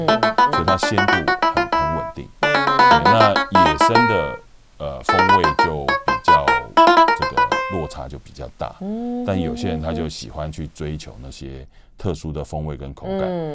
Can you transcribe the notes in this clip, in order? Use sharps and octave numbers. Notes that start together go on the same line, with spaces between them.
A3
A3
B3
C4
C4
D4
F#4
F#4
G4
F#4
E4
F4
E4
D4
C#4
C4
B3
A#3
B3
C4
C#4
E4
D#4
E4
A#4
A4
A#4
B4
C5
A#4
C#5
C5
B4
A#4
E4
F4
E4
A#4
C5
B4
C5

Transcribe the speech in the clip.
嗯。嗯。所以它鲜度很很稳定。嗯。对，那野生的呃风味就比较。这个落差就比较大，但有些人他就喜欢去追求那些特殊的风味跟口感，